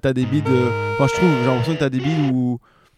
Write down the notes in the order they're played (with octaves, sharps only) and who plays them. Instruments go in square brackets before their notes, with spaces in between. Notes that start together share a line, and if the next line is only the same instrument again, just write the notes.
[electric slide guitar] G#2
[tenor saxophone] A#4
[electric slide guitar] B4 D5 E5
F#4 G4 F5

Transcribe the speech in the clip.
as des bides. euh, Enfin, je trouve, j'ai l'impression que t'as des bides où.